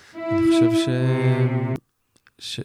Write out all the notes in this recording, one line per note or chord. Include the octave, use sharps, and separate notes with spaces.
E4
C3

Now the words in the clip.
אני חושב ש... ש...